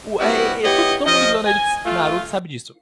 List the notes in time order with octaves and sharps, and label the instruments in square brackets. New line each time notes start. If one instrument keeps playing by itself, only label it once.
[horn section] G3 B3 C4 E4 F#4
B3 E4 G4 C#5 D#5
F3 D#5
G#5
A3 F4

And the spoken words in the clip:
é, é- é- tudo, todo mundo que leu Naruto, Naruto sabe disso.